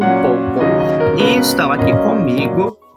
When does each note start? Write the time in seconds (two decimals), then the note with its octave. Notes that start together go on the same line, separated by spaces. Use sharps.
0.01 A#2 F#3 C#4 F#5
0.60 D#2 C#3 F#3 C#4 D#5
0.80 D#5
1.00 A#4
1.19 C#2 B2 A#3 C#4 B4
1.78 A#2 F#3 A#3 C#4 D#5
2.37 A#2 F#3 A#3